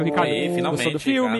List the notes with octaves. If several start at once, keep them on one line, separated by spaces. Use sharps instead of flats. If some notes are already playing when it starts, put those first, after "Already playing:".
Already playing: D3
F3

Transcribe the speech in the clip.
o Ricardo Aí, finalmente, gostou do filme.